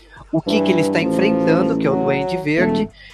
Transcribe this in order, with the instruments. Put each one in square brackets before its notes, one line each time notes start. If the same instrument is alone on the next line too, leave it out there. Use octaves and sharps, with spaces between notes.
[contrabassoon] G2 [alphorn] E3
[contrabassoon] A1 [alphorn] F3
[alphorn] F#3
[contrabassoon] E1 [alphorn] A3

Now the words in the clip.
o que que ele está enfrentando, que é o Duende Verde.